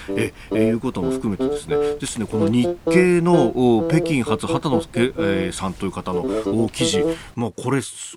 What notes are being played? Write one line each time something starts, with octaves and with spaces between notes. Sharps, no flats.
G2
G2
A2
C3
C3
D3
D3
D3
E3
F3
E3
F3
E3
F3
E3
D3
E3
E3
F3
E3
D3
C3
G2
A2
G2
B2
E3
D3
E3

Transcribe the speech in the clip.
えー、いうことも含めてですね、ですね、この日経の北京発畑野、え、さんという方の記事、まあ、これ